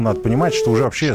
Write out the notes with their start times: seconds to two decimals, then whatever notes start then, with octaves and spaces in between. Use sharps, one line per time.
0.08 F#4
0.24 G4
0.43 A4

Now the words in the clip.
надо понимать, что уже вообще